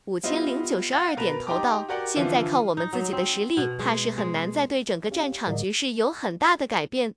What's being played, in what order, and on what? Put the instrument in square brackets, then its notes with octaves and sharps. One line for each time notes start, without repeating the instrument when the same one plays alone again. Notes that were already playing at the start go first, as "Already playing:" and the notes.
[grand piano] G3 B3 E4 F4 C5 D#5
F5 F#5 A6
B2 A#4 B4 F7
D#4 G4 G5 A#5 C6 D6
F#4 G4 A#4 D5 F#5 G5
D3 E3 F3 D4 E4 F4
[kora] D#4
F#3
C4
B2
G#3
G#3
[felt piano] C#4 G4 F5
[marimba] A2 D3 G3 [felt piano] A#4 D5 D#5